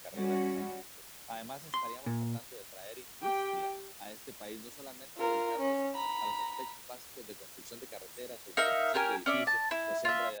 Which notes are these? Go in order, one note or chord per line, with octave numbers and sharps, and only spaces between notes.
G3 C#4 F#4
C6
A#2
G4 G5
F4 A#4
C#4
A#5 B5
D#4 A#4 E5 F5
C#4 G4 A#4 G#5
C#4 D5 E5
A5
E4
F4 E5